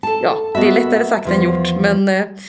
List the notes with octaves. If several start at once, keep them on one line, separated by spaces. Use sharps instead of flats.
A4 A5
B3 F#4 D#5 E5
E2 F3 F4